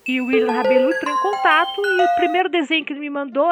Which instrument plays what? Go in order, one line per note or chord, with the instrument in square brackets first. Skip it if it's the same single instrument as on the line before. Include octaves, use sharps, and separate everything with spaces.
[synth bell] E7
A4
A5
C5
G#6
C6
G5
G7
F#6
F5